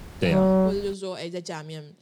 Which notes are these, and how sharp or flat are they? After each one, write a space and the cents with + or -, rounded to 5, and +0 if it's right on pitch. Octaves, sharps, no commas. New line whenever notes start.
F#3 +35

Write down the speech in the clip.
对啊，或者就是说，哎，在家里面